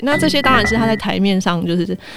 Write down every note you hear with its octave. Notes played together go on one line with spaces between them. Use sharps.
C#3 F#3 B6
B2 G#3 B6
A#6
B6
C#3 G#3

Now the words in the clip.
那这些当然是他在台面上就是